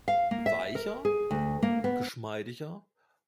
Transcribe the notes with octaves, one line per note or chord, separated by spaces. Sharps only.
F5
A#3
E5
A#4
G#4
D2
A#3
B3